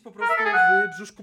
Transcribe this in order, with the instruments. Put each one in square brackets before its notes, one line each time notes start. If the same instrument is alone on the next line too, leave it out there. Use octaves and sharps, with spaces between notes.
[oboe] A#4
E5
A4
G#4
F#5